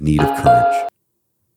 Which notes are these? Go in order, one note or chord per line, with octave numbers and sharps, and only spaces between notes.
C#3 G#4
F5